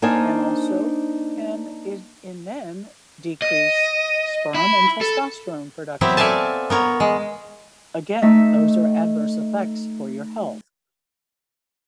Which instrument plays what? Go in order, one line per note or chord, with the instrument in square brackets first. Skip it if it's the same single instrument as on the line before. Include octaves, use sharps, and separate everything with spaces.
[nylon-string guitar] A#3 D4 D#4 C5 F5 G#5
[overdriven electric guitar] D#5
E4
A4
[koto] F#3 B3 C4 E4 G4 E5
A4 D5 E5 F5 G#5 A5
B3 A#4 C#5
G#3
[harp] A3 D#4 E5